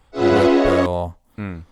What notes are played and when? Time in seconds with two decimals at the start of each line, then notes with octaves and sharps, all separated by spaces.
0.11 C#4 F4 G#4 B4 E5 F#5
0.50 C#5 D#5